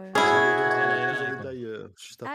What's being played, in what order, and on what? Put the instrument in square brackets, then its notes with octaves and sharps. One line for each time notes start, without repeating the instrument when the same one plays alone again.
[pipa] C#4 E4 [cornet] F#4 [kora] G#4 [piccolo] G#6